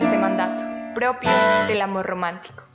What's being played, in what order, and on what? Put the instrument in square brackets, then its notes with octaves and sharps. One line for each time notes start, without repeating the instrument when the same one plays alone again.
[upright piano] A#3 D4 E4
[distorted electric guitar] G2 [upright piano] A3 A5 [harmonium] B4 E5